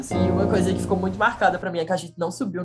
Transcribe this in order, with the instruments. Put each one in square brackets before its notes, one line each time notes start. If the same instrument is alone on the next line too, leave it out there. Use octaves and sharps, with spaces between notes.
[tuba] A#1 [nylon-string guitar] F#2 F3 F5